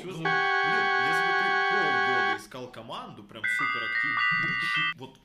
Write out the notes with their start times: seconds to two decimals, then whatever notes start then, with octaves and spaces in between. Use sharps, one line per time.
0.25 G4 F#5 G#5 C#6
3.44 F#6 G6 B6 C7
3.59 D6 D#6 C7
3.95 A#6
4.17 D6 F#6 B6 F7
4.74 F#6 C7 E7 G7